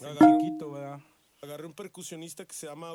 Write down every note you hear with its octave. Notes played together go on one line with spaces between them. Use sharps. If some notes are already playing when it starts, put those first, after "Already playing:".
D#4 F5